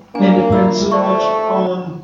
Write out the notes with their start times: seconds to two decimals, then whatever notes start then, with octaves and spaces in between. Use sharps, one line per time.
0.15 A#3 D4 G#5
0.52 F4 E5 E6
0.91 A3 C5 D5 C#6